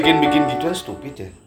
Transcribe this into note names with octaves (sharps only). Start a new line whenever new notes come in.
F#4 A4
D4 F#4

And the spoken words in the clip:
bikin-bikin gituan stupid ya